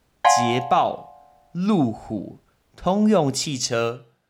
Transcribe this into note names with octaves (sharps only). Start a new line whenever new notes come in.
D5 F5 F#5 G#5 A5 C6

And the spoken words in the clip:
捷豹、路虎、通用汽车。